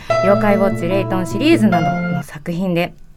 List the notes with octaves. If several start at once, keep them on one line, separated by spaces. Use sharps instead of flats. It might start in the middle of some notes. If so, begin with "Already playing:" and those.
A#2 E5
A3
A3
A#2
E4
E4
A#2
A3
F3 F5
F3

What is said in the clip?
妖怪ウォッチレイトンシリーズなどの作品で